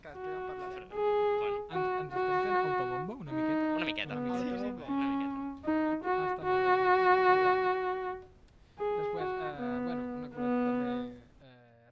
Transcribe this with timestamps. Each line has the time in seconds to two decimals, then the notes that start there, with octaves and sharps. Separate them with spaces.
0.16 F#4
0.94 G#4
1.73 F#4
2.12 F#4
3.30 D#4
4.08 B3
4.86 C#4
5.65 D#4
6.04 F#4
6.43 F#4
8.79 G#4
9.18 F#4
9.57 B3
10.35 B3